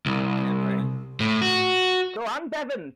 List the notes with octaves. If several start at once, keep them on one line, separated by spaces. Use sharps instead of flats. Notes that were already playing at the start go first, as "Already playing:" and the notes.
C2
A2
F#4